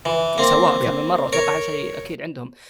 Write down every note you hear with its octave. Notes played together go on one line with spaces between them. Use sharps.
E3
A#3 C4
A#4 C#5